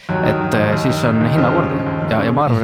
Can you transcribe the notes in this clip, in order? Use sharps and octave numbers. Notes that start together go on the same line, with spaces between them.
D#2 F#3
D#3
D#3
D#2
D#2
D#3
D#3
D#2
D#2 F3
C#3
C#3
D#2
D#2
C#3